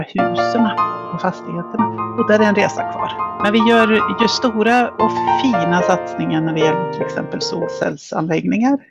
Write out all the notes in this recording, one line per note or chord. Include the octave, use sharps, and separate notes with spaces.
A#2 F3 D5 F5
D5 F5
F5 A5
C6 D#6
A2 F3 A#5 D6
C6 D#6
C6 D#6
A#5 D6
G5 A#5
F5 A5
A5 C6
C6 D#6
A#2 F3 C6 D#6
A#5 D6
D#6
D6 F6
F6
C6 D#6
A#5 D6
A#2 F3 A5 C6
A5
G5 A#5
D5 F5
C5 D#5
C3 D#3 A#4 D5
C5
A#4
C5